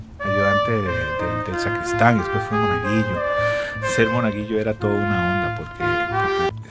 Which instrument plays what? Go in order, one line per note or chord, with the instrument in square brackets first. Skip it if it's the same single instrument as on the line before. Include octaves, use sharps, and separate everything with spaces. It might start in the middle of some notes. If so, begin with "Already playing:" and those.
[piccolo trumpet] D5
C5
D#4
F4
F4
G4
G#4
C5
D5
C5
F4
F4
G4